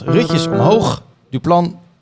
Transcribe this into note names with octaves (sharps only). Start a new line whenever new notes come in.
E3
E3
G3